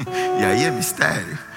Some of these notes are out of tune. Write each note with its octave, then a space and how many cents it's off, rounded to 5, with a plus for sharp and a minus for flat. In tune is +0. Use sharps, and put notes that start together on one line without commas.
F#4 -10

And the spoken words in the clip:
e aí é mistério.